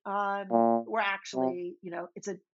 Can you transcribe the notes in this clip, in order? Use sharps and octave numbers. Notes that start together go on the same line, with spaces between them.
A#2
C3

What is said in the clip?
Um, we're actually, you know, it's a